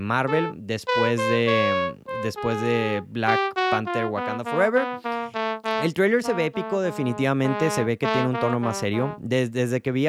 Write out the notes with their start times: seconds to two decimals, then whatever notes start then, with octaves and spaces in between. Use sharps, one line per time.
0.28 A4
0.88 B4
1.18 C5
1.47 C#5
2.07 C5
2.36 G#4
3.27 G4
3.56 F#4
3.86 F4
4.16 B3
4.45 A#3
4.75 B3
5.05 A#3
5.34 A3
5.64 A3
6.24 A#3
6.54 A3
6.83 G#3
7.43 G#3
8.04 A3
8.33 A#3
8.62 G3
8.93 G#3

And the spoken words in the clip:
Marvel después de, después de Black Panther Wakanda Forever. El trailer se ve épico, definitivamente, se ve que tiene un tono más serio. Desde, que vi